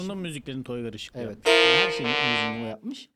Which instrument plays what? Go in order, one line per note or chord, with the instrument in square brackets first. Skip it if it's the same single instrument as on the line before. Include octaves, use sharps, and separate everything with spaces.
[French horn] F3 [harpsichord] E4 A#4
[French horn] D3